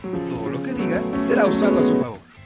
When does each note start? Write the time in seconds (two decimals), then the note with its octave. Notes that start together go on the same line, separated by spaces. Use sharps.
0.04 F#3
0.13 C#3 F3
0.46 C#3
0.70 B3
0.79 F#3 A3
1.13 A3 C#4
1.29 G#3 B3
1.45 F#3 A3
1.54 C#4
1.62 G#3 B3
1.78 G#3 B3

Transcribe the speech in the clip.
Todo lo que diga será usado a su favor.